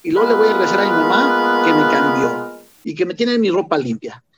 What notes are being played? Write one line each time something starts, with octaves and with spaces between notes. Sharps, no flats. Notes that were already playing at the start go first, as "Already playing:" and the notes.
G#3 A#3 B3 F4 A#4 B4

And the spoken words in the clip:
Y luego le voy a agradecer a mi mamá que me cambió y que me tiene mi ropa limpia.